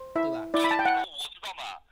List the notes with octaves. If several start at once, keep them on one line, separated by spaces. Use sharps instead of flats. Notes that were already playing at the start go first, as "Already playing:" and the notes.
Already playing: C5
E4 E5
E4 D5
B5
A5
G5
F#5